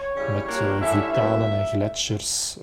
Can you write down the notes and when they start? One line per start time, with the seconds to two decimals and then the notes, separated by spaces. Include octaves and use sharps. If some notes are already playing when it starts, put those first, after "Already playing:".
Already playing: C#5
0.16 C#3 G3 C#4 E4
0.48 A#2 G3 A#3 D4
0.79 D3 G3 C#4 E4 E5
1.12 F#2 E3 A#3 E5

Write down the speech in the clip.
met uh, vulkanen en gletsjers.